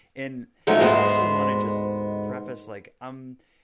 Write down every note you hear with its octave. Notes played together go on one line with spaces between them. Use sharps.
C#3 F3 F#3 G#3 A3 D#4
D2 G#2 G#3 B3 C5